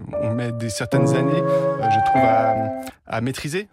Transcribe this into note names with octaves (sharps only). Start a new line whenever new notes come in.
D5
C#3 E3 C#5
G5
C4 E5 C7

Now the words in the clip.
on met des certaines années, euh, je trouve, à, maîtriser.